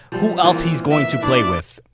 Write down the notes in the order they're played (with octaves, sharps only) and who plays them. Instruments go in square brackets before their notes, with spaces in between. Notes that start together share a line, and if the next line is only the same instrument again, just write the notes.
[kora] F3 G3 C4
E3 A#3 F4
[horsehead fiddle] E5
[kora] D4 E4 [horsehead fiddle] D5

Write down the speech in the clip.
who else he's going to play with.